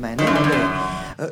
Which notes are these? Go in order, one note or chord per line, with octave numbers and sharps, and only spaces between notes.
D#3
F#2
D3
E2
F#2